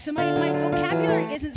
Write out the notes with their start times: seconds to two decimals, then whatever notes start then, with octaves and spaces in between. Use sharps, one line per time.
0.18 D3 F4
0.36 F#3
0.54 F4
0.72 F4
0.90 E3 F#3
1.09 A3